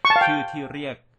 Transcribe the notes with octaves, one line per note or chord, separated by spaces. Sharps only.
C#6
A5
F5
G5